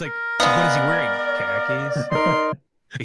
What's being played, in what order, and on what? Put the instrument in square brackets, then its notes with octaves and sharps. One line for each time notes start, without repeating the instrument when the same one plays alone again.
[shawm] A#4
[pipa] G#3 B3 [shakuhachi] D5 [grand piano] F5
[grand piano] D#4 A#4 [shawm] C6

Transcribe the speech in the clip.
like, so what is he wearing? Khakis. he